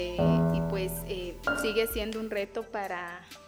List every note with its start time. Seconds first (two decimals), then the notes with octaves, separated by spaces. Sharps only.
0.18 E2
1.47 F6